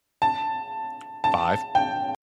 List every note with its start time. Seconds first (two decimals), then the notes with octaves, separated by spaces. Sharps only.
0.22 A5
1.24 A5
1.75 G5